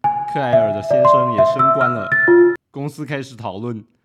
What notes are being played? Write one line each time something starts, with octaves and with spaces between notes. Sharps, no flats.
G#5
E5
D5
C6
E5
E6
F6
A6
F4